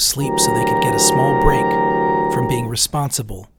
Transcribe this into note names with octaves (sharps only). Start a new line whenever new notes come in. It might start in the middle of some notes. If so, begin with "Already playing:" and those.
D2 E3 F#3 G4 A#4 A#5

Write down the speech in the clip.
sleep so they could get a small break from being responsible